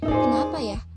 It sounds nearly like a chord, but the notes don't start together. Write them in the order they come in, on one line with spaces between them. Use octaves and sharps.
D#4 E5 D5 G#4 C5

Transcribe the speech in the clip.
kenapa ya